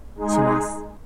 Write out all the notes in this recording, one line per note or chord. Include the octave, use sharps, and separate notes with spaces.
G#3 D#4 G#4